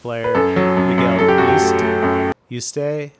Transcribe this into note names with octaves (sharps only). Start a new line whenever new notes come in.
B4
F#2 A4
F#3
F#2
F#2
F#2 A4
G4
F#2 F#4
G4
A3
A3
F#2